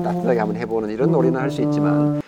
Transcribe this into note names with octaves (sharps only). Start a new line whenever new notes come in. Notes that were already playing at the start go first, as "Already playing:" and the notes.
Already playing: F3
E3
E3
D3
D3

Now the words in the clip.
따뜻하게 한번 해보는 이런 놀이는 할수 있지만